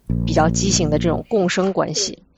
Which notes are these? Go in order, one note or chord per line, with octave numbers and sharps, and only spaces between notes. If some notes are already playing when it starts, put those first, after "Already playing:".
A#1